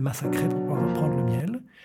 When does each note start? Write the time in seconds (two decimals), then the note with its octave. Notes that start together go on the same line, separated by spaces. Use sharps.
0.24 B2 F#3 D4
0.75 F2 F3 A#3 F4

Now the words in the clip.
massacrait pour pouvoir prendre le miel,